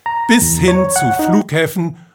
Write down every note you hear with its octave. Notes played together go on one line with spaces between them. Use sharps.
A#5
E2
C#5
F#5
D#4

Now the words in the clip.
bis hin zu Flughäfen